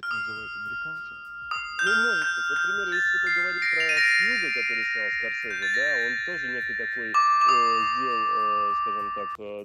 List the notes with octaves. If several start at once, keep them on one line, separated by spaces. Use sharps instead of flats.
F6
D#6
D#6
G6
F6
G6
G6
A6
C7
A#6 D7
F7
D#7
A#6 D7
G6
A6
A#6
D6
D6
D#6